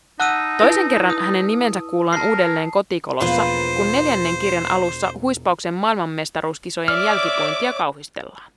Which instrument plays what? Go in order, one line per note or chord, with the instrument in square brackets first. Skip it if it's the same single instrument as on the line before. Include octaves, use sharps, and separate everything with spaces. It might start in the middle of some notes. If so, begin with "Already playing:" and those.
[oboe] D#4 [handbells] F#5 F#6 [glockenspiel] A5 E6 D#7
[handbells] E4 B4 A#6
[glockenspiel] D#6
[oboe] A#4 [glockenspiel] A5 C7
[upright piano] E1 F3 G7 [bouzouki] A#3 F4 B4 [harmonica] C5
[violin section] C#5 D6 [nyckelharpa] D5 E5 [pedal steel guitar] F6